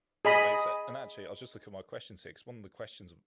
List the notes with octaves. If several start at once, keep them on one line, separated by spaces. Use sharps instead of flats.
G#4 D#5 B5